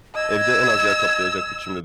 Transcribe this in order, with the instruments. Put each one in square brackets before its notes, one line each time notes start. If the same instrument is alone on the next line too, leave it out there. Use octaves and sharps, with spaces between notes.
[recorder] D#5 [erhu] E6 [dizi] G#6